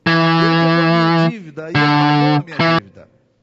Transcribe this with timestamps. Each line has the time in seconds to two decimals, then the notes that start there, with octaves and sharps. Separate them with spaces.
0.07 E3
1.75 D3
2.60 E3